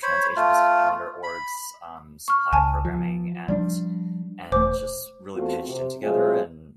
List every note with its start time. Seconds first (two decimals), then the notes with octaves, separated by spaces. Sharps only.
0.03 C5 C#5 B5
0.36 A3 F4
1.23 B5
2.28 C#6 F6
2.53 C#2 G#5 A5
2.85 F3
3.48 F3 G3 D4 D5
4.52 E1 A3 C5 D6
5.35 E2 A3 C4 F4 F#4
5.68 C3
6.02 F#3 G#3 A3 C4 F4 G#4